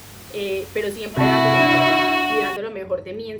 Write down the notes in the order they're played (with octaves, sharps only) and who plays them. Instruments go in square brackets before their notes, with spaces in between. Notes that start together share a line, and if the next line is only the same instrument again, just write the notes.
[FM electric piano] C3 A5 [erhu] E4 [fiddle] F#4
[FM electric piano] D4